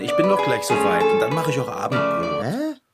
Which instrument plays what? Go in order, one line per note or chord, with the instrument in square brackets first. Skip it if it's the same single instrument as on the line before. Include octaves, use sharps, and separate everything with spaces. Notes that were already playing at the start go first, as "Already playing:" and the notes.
Already playing: [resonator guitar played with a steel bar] D3 B3 D4
D5
B4
G#4
F3 A3 C#4 G#4
A4
B4
C#3 F3 A3 D5
D5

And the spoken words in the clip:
Ich bin doch gleich so weit und dann mache ich auch Abendbrot. Hä?